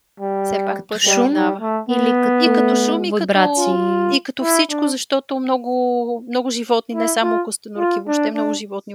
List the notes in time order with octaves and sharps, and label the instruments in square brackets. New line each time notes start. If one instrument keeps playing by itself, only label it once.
[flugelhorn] G3
G3
G3
A3
B3
F4
E4
D4
E4
F4
F4
D4
D4